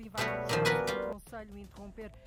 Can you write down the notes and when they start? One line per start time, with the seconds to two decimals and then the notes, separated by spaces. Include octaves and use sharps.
0.18 B2 G3 A3 B3 F#4 C#5
0.49 A#2 D#3 F3
0.65 B3 F#4 A#4 B4 D5 G#5
0.87 G3 F4